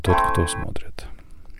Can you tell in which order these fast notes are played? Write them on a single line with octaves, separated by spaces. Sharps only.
E4 A3 C4